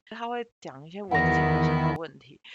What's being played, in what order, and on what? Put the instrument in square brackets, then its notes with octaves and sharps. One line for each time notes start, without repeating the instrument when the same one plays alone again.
[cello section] E2 B3 [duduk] D#3 [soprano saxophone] E4 [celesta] F#5 A#6